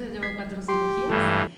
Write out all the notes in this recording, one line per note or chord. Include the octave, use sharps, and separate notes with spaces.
G#6 B6 C7
G4 C6
G2 E3 A3